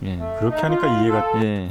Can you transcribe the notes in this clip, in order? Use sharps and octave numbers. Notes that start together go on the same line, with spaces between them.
A3
D#4
F4
A4